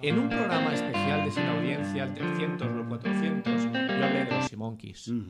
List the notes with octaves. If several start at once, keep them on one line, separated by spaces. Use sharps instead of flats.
A#2 A#3
A#3
F3 A#3 C4
D4
G2 F4
D3 F3 D4
G2
D3 F3
A#2
G3 A#3
A#2 A#3
C4
G3 A#3
C4
C3 D4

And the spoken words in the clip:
En un programa especial de Sin Audiencia, el 300 o el 400, yo hablé de los Simonkeys.